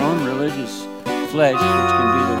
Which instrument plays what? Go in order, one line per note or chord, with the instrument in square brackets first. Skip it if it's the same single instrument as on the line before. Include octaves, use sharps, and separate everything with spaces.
[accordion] F4 F#4 [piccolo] D#6